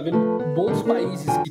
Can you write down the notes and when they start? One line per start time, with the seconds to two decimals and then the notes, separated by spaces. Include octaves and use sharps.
0.12 F3 A3 B4
0.39 B3
0.67 A2 D3 D#3 F#3 G3
0.85 A#3 D4 A#4
1.04 C#3
1.27 E2 D3 F#3 F4 G5 G#5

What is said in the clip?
vendo bons países que